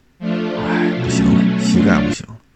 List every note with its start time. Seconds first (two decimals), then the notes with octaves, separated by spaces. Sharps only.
0.19 F3 A3 D4 F4
0.95 B2 F#3 A3 C#4
1.72 D3 F#3 A3 D4 F4